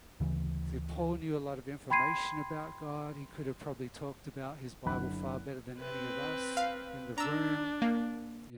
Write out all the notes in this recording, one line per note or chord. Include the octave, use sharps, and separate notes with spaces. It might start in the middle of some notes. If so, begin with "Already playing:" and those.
D2 C#3 E3
G5 B5 C6 G#6 C7 D#7
F#1 D3 F#5 B5 F#6
C4 B4
F5
D4 A#5 E6
A#3